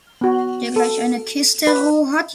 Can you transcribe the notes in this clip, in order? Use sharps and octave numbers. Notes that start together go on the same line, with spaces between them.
B3 F#4
A4
B4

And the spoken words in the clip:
der gleich eine Kistero hat.